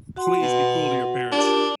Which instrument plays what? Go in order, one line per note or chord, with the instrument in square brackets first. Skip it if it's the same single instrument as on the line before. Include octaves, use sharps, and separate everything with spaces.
[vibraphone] F#4 F#5 C6
[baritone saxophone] B2
[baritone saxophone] D4 [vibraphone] F4 G4 A#4